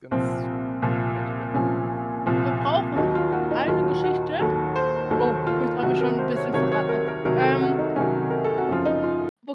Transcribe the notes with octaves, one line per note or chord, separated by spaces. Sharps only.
C2 A#2 F3 C4
C2 A#2 F3
C2 A#2 F3 C#4
C2 A#2 F3
D#2 D#3 F#3 D#4
F4
F#4
D#4
D#2 D#3 F#3 F4
F#4
D#2 D#3 F#3 A4
C5
D#2 D#3 F#3 A4
F4
C2 C3 D#3 F#3 F#4
A#4
C5
C#5
C2 C3 D#3 F#3 C#5
C#5
A#4
A#4
C2 C3 D#3 F#3 A#4
A4
F#4
D#4
C2 C3 D#3 F#3 C#4
A#4
A4
F#4
F#2 C#3 F3 F4
D#4
F4